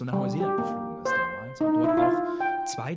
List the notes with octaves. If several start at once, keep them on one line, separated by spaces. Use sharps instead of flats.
G3
G4
A#3
C5
D#4
E4
F4
G5